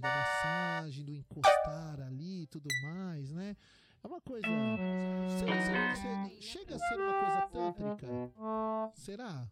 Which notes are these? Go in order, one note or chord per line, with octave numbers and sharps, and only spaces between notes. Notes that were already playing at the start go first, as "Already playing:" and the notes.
D5 F#5 A#5
D5 D#5 F#5 G5 D6
B6
A3 E5
F#3
E3 D#4 F#4
B3 D#4 C5
G3
D#2
F5
G4
F3
G#3
B2
A3